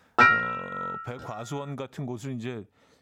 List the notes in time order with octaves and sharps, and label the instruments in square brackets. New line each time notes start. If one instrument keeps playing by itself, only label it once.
[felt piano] E6 F6 A#6 D7